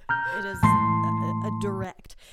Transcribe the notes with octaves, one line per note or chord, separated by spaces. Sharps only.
A#5 F6 G6
A2 E3 G#3 A5 C6 C7